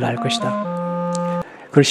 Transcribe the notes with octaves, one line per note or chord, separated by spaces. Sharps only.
A#3
G#3
F3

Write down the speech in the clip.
낳을 것이다. 그리고